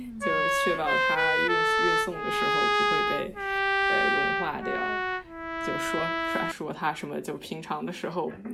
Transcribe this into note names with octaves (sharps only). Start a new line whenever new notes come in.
C#5
C5
B4
A4
G#4
G4
F#4
E4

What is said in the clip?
就是确保它运运送的时候不会被呃融化掉。就说说说他什么，就平常的时候